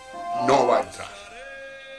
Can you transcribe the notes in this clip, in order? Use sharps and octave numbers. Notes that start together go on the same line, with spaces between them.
F4
D4
B3
C4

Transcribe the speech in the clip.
No va a entrar.